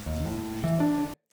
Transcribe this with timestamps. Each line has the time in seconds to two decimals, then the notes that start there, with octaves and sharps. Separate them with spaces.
0.06 D#2
0.25 A2
0.64 E3
0.80 D4